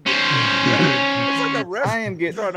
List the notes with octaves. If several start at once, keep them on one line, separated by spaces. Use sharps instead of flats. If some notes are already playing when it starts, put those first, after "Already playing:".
C#4 C5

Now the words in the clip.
They, you had- it's like a ref. I am getting, run